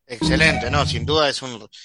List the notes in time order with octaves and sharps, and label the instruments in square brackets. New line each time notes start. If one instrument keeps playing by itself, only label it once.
[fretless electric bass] D#1 E3 G#3 [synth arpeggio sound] C2 D#4
[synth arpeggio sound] D#5 F#5
[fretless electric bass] F#1 E2 D3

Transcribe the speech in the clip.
Excelente, no, sin duda es un,